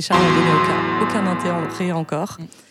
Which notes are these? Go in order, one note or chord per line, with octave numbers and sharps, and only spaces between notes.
A1 E2 F#3 C6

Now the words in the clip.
chats ont donné aucun, aucun intérêt encore. Mm.